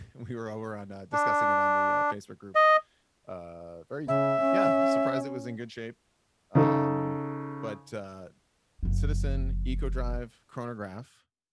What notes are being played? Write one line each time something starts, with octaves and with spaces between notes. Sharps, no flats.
D4
D#5
C#3 E5
C#4
C#3 D#4 A4
F#1 F3